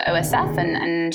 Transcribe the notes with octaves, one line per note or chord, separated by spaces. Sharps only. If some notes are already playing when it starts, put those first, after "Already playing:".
A#2 D#3
C3
C3 G#3 D#4 G#4
D#3
C3 G#3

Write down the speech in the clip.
OSF and, and